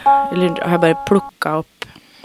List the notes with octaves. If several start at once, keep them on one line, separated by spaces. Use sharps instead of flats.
C#4 G#5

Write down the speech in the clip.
Eller har jeg bare plukka opp